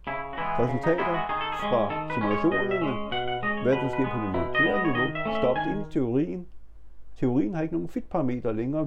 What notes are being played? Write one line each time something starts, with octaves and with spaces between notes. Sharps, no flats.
C#3 E4
F#4
E3 G#3 B3 E4
C#3
D#4
E3 G#3 B3 E4
F#4
D#3 G#4
A4
G#4
G#3 C#4
D#3 A4
B4
G#3 C#4
C#5
B2 D#5
E5
G#3 C#4
B2 F#5
F#5
G#3 C#4 D#5
C#5
B2 B4
B4
G#3 B3
B2 E4
D#5
G#3 B3
D#5
C#5
D#3 D#5
E5
A3 C#4
E5
D#3 G#5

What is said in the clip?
resultater fra simulationerne, hvad der sker på det molekylære niveau, stoppe ind i teorien. Teorien har ikke nogen fit-parametre længere.